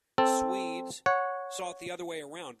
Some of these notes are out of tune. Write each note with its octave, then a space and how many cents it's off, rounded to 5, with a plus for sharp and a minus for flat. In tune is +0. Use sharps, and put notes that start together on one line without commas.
C4 +0 A4 +0
C#5 +0 F#5 -15